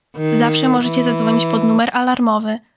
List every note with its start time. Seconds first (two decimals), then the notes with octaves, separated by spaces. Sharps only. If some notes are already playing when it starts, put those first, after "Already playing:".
0.16 D#3
0.82 E3